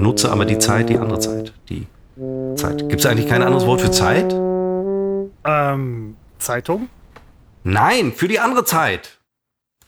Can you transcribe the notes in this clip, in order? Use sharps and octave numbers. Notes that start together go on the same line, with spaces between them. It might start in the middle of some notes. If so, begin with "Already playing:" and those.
Already playing: G#2
A2
A#2
A2
C3
D3
F#3
F#3
G3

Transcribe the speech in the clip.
nutze aber die Zeit, die andere Zeit, die Zeit. Gibt es eigentlich kein anderes Wort für Zeit? Ähm, Zeitung? Nein, für die andere Zeit.